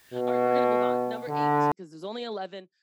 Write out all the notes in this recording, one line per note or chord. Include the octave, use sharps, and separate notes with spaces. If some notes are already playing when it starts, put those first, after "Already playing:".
B2
D3